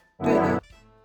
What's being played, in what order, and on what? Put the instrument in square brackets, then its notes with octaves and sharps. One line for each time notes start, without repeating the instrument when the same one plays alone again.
[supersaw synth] F#2 D3 B3 E4